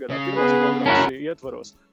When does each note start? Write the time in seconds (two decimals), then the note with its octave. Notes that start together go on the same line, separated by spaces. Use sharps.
0.09 C#3
0.36 B3 G#4 B4
0.86 C#4 E4 F#4 A#4 A5